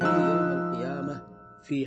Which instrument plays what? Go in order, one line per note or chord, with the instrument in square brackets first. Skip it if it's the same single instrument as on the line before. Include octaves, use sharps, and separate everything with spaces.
[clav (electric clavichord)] F3 G#3 D#4 [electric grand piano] E6 F#6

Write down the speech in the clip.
به يوم القيامة في